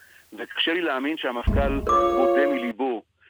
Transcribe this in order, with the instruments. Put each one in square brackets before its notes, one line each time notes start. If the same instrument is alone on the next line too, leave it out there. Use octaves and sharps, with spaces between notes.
[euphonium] G#3 [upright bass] A3
[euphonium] F4 [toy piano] A#4 D6 [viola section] C#5